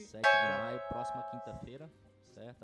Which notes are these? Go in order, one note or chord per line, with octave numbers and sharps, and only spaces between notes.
C5 C#5 E5 G#5